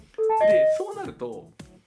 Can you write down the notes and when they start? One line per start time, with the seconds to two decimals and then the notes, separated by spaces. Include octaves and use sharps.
0.18 A4
0.29 A5
0.41 D#5